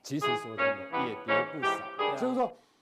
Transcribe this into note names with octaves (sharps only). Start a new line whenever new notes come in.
G#2 E3 G#4
A#2 C#4
G2 E3 B3
G#2 E3 C#4
G#2 E3 G4
G2 D#3 G#4